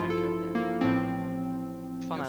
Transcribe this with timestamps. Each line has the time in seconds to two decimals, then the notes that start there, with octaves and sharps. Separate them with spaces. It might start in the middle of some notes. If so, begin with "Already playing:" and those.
Already playing: A1 G2 F3 E4 F4
0.10 A4
0.55 A#3
0.81 A1 A2 F3 C4